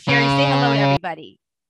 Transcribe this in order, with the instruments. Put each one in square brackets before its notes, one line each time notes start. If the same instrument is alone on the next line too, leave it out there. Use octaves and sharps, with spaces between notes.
[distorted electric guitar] C#3